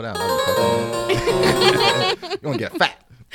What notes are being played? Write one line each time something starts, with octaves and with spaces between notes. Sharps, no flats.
G#4
A#4
C5
C#5
C5
A#2 G#3 A#4
F4
C3 F#3
F4
F#4
G#4
A#4
C#5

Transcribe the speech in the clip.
down. I'll be fucking with him. You're gonna get fat.